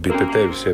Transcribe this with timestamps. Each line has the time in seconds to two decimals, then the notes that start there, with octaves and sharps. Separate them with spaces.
0.10 A#3 C#4 F#4 A#4
0.29 A#3
0.48 C4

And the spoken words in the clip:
bija pie tevis, ja